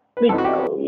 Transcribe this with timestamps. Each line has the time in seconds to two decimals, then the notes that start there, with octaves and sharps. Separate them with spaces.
0.17 B4
0.29 C2 C3 E3 B3 D#4 A4
0.38 F#4
0.44 G4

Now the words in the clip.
லைக்